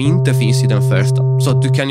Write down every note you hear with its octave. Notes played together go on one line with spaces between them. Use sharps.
C3
C3